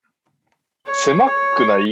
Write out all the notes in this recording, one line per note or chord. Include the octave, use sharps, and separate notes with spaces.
C#5
C#5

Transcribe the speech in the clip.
狭くない？